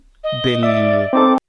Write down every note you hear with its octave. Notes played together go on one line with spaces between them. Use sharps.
D#5
D5 E5
C4 D#4 A4 D6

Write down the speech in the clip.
del,